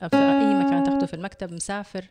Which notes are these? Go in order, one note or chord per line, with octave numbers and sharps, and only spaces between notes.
C#4